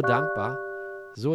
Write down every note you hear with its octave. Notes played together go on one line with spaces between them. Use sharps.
G4 D5 F5 C#6 F#6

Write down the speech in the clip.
dankbar, so